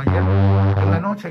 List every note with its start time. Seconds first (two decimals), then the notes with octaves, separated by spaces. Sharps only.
0.07 F#2
0.31 G2
0.76 G2